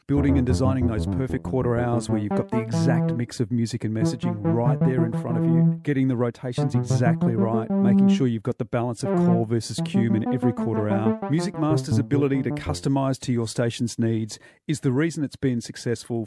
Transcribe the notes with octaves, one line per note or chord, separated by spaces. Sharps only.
E2
F2
E2
F2
G2
F2
E2
G2
F2
E2
F2
E2
F2
A2
A2
G3
A3
E3
E3
F3
E3
D3
E3
E3
E3
E3
D3
B2
C3
E3
F3
G3
A3
G3
G3
F3
E3
G3
G3
B3
B3
A3
A3
G3
A3
G3
F3
E3
C3
A2
B2
D3
D3
F2